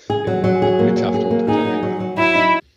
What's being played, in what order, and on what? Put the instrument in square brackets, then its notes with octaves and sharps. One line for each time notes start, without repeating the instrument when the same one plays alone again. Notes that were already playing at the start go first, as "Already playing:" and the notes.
[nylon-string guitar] G#4
F#3
F#3
G#4
A#3
F#3
G#4
A#3
[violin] D#4 [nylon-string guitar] G#4
[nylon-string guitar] F#3
F#3
F#3
[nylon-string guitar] F#3 [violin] E4
[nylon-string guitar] D#4